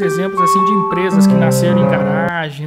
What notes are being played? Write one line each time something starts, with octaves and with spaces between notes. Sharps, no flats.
G4
C#6
A5
E6
G3
C3
G2
C#3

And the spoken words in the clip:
exemplos assim de empresas que nasceram em garagem,